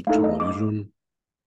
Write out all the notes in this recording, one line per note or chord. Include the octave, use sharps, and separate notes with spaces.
A3 D#4 A4 F5
D#5
D6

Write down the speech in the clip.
που ξεχωρίζουν